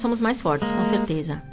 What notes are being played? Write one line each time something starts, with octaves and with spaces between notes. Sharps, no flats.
G#3 A#3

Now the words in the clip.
somos mais fortes, com certeza.